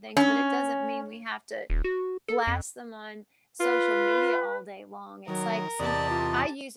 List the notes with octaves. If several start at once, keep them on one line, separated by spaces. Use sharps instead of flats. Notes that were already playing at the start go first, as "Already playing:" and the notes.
C#4
D#1
F#4
A4
F2
F4 B4
D#3 F#3 A#4
E2 C3 G4 D5 D#5 A5
F4